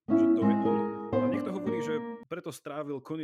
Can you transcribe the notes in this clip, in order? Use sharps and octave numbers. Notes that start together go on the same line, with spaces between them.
B3 C#4 E4
G#3 C4
G#4 A#4
B3 C5
D4
A#3